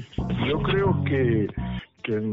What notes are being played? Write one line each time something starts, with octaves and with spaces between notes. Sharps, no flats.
B1
F#2
E1 C#3 G#3
F#2 C#3 F#3 G3
B1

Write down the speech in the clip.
yo creo que que,